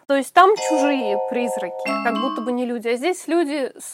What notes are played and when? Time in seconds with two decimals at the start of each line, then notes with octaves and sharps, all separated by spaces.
0.56 C5 D#5 F#5 A5 A#5
1.86 G#3 C#4 E5 C#6 E6
2.15 D#4 C6 C#6